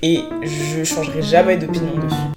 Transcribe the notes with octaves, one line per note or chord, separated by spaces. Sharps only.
D#4
E4
F4
F4
D4
C#4
G#3
A3
F3
E3
D#3
D3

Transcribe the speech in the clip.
Et je changerai jamais d'opinion dessus.